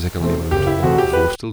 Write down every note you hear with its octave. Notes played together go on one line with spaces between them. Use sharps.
E2 B2 A3 C4
F#1 G4
E4
E2 B2 A3 C4 F#4
G4
B4